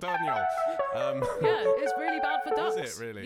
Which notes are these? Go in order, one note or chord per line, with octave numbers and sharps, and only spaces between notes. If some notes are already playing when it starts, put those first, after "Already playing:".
A5
G5
E5
F#5
E5
C#5
D5
B4
A4
C#5
F#5
G5
G5
F#5
A4